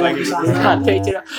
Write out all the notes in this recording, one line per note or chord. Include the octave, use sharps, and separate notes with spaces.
E4
D4
B2 C4
A#2 C#4
A2
G#2
G2